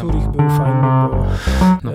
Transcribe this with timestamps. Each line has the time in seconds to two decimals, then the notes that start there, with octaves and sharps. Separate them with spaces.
0.09 G#1
0.39 D3
0.65 C3
0.83 C3
1.12 F#1
1.47 C2
1.61 F#3